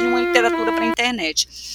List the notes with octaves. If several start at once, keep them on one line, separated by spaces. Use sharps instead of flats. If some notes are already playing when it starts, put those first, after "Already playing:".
Already playing: F4
E4